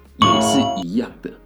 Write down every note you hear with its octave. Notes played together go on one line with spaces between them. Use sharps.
F#2 A2 C#3 C#6 F#7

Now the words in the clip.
也是一样的。